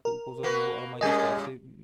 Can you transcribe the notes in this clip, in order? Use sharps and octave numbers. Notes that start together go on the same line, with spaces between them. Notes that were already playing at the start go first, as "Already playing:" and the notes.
A#4
A#3 F#4 B4
A#2 G3 C#4 D#5 G#5